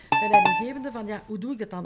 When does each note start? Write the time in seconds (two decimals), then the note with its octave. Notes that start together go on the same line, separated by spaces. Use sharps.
0.12 A5
0.33 G#5
0.45 A5